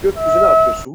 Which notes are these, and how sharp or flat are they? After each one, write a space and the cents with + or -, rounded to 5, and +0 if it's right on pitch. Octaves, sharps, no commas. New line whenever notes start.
E5 -35